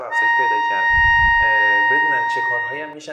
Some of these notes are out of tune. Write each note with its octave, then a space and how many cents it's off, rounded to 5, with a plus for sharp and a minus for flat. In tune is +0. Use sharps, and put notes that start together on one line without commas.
A#5 +0